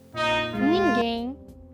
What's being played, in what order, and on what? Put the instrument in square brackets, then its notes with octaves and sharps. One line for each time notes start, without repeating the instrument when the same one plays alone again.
[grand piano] A#2 [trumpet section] D#4
[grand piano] G#3 [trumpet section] F4